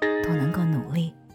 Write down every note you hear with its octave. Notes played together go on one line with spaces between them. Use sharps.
D#4 G#4 A6 A#6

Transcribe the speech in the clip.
都能够努力，